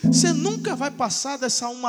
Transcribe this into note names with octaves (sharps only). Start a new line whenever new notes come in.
E3 A3 B3 C4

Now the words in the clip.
Você nunca vai passar dessa uma